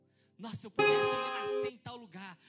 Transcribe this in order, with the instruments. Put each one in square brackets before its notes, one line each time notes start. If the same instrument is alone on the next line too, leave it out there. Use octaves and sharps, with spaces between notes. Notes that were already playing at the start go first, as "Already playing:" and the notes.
[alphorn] C4 [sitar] G#4